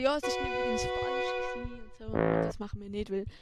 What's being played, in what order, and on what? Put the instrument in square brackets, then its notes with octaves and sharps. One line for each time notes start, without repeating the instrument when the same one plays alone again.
[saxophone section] F#4 B4
[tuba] A1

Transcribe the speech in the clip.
Ja, es war übrigens falsch gewesen und so. Und das machen wir nicht, weil